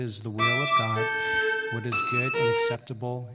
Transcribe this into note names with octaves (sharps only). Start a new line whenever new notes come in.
E5 D6
A4 G6
E6
A#4